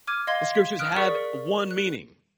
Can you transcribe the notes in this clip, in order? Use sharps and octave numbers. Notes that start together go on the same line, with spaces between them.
D6 F6 G#6 D#7
D#5 F5 C6 G#6 G7
B6
D#6 F6 F#6 D7
G#4 A#4 D5 C#6 B6 C#7
F#6